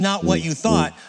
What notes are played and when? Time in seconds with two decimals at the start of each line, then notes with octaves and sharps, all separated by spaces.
0.22 E2
0.67 E2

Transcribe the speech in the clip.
not what you thought